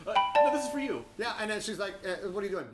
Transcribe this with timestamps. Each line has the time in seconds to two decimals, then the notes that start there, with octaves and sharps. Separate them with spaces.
0.16 G5 B5
0.35 D5 A5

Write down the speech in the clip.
Uh, no, this is for you. Yeah, and then she's like, uh, "What are you doing?